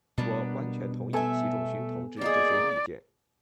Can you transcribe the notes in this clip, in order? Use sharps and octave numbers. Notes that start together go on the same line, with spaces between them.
B2 G3 A#3 B3 D4
A3 B3 A4 E5 G#5
A#3 D#4 G#4 D5